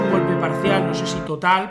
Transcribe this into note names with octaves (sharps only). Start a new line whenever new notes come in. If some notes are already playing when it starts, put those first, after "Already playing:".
Already playing: C#3 F3 A3 A#4 C5
C#3 F3 A3
C#3 F3 A3